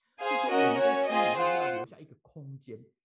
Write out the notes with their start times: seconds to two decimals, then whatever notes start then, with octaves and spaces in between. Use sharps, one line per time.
0.20 G#4 C5 F5 G#5
0.50 C#4 F#4 A#4 D#5 F#5
0.79 C#4 F#4 C#5
1.09 C4 F4 G#4 D#5 G#5
1.39 F4 C5 F#5